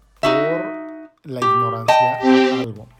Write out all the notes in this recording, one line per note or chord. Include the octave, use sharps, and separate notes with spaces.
D#4 F#4 E5
G4
D#5 G5 A5
C4 G4